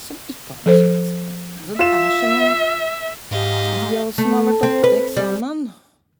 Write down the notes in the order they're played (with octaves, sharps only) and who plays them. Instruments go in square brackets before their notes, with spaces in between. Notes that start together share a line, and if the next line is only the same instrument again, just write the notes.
[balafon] F3 A4 C5
[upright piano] F4 E7 [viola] E5
[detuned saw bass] G#2 [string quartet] G4 D#5 F5
[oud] A3
C4
B4
G3